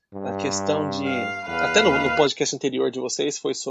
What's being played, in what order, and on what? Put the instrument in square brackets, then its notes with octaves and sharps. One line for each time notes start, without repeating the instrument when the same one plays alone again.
[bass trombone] G2
[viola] F5
[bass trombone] E2 [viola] B4 F5
[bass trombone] D#2